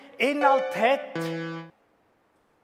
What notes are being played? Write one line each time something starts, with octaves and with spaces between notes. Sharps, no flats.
C5 D5 F#5
E3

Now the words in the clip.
Inhalt hat